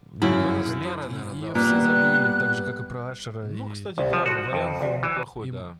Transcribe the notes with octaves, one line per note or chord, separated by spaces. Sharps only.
F#2 C#3 E4
A#2 G3 B3 F#6
C2
F3
F#4
F2
D2
E3